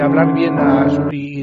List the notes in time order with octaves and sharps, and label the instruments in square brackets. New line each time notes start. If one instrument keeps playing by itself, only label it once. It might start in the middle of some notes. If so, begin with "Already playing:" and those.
Already playing: [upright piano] D2 C#3 E3
F#1 F#2 D3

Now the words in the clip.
hablar bien y